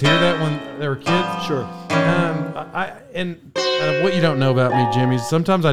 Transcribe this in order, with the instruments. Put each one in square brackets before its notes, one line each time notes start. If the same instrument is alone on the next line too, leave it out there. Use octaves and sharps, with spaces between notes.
[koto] G#3 C#4 E4 A4 D#5 G5
F3 G3 B3
D#3 E3 G3 C#4
[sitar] F#4 C5
[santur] D5 G#5 A#5